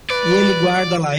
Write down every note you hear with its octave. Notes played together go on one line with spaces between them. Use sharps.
B4 D5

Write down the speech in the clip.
e ele guarda lá.